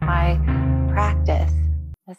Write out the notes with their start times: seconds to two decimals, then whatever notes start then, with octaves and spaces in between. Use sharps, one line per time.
0.02 C#2 D#3
0.48 D#2 C3 C4